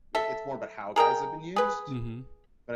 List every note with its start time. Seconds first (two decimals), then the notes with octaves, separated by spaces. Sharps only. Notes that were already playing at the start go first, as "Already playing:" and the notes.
0.15 A4 E5
0.96 G#4 A#4 D#5 G5
1.56 G#4 B4